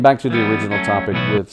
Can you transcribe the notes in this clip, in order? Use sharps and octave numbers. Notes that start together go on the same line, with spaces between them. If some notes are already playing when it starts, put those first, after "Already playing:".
E3 G3 B3
F#3 A3 C#4
B1 A2 E3 B3 F#4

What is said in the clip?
back to the original topic with